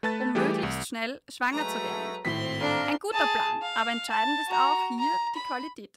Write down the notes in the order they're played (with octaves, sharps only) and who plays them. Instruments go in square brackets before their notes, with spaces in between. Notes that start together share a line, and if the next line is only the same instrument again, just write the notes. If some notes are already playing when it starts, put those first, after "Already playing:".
[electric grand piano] A3 B4 A5 B5 A6
E3 G3 A3 G4 G#4
C2
[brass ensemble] F#3 G#3 A3 [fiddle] B4 A#5
[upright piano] G#1 A2 B6 [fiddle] C4 C6
[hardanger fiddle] D4 [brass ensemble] A4 F5 A#5
[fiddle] G#4 A5
F5
A5
F#4 A#5
A#5
B5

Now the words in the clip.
um möglichst schnell schwanger zu werden. Ein guter Plan, aber entscheidend ist auch hier die Qualität